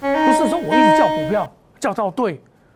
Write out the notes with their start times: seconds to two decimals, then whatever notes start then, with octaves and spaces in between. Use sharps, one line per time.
0.03 C#4
0.15 D#4
0.72 D#4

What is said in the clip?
不是说我一直叫股票叫到对，